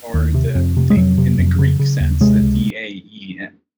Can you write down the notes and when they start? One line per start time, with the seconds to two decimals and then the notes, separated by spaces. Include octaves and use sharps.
0.14 D#2
0.35 C3
0.55 F2
0.77 C3
0.90 G#3
0.96 F2 F#3
1.18 C3
1.39 F2
1.59 C#3
1.80 C#3
2.00 D#2
2.21 C3 G#3
2.41 C#2